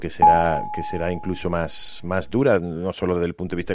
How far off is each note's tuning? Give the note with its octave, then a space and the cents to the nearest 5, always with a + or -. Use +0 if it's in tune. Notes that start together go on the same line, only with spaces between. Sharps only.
G#5 +25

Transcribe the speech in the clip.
que, será, que será incluso más, más dura, no solo desde el punto de vista